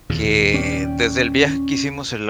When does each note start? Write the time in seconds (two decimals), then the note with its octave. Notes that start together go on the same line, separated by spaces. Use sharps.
0.09 D#2 A#2 C#3
0.54 C#4 D5 G5